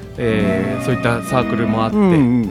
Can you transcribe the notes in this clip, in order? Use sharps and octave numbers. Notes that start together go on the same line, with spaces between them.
B2 F#3 A3 C#4 E5
D#5
E3 G#3 B3 D#5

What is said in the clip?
えーそういったサークルもあって、うんうん。